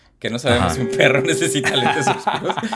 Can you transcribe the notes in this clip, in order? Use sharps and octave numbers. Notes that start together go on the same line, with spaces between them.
A#3 C#4 G4
G#5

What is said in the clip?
Que no sabemos si un perro necesita lentes oscuros.